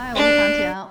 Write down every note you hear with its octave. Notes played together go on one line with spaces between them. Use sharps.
D4